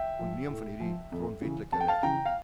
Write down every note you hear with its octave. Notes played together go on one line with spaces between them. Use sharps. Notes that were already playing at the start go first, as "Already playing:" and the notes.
Already playing: E5 G5
F3
A2
F3
F2
C#3 E3
F2 A5
G5
F5 A5
C#3 E3 G5 A#5
F5